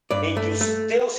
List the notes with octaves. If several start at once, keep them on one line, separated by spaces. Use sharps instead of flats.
G2 D5
A3
A3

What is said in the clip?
em que os teus